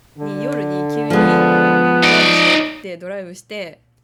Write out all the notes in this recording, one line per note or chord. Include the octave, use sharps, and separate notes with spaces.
D3
F3 G#3 B3
D#4 D5